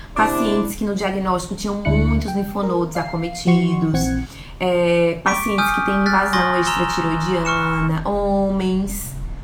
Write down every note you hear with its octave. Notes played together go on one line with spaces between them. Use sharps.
C3 D4 E4 D6
D2 D4 E4 F#6 C#7
G5
A#4
F5 C7
F3 F#4 C6 C#6
A#1 E3 C4 F#5 G#6 C#7
C#6 D6 B6 D7
G#5 D#6 F6 G6
F6 F#6 A6 B6
G#5 C6 C#6 D#6 A#6
A#5 C6 E6 E7 G7
C#6 F6 C#7 E7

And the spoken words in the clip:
pacientes que no diagnóstico tinham muitos linfonodos acometidos, é, pacientes que têm invasão extratiroidiana, homens